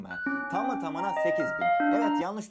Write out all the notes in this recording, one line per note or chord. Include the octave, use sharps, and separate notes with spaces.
F#6
C#4
G5
A#5
D#5
F6
F5
D4
A#5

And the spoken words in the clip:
mı? Tamı tamına 8 bin. Evet yanlış